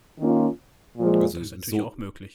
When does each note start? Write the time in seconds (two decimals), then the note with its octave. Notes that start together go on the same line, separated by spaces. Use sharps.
0.19 D#3 A#3 C#4 F4
0.98 A#2 F3 G#3